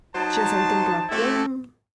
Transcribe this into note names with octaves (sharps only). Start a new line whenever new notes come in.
F#3 D#4 C5 A5
A3 C4 E4 F#4 G4 A4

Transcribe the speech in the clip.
Ce se întâmplă acum?